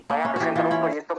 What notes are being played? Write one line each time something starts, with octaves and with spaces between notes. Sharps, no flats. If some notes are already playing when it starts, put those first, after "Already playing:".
A#3
C#4
E3 F#4 G4
E3 F4
C#4 E4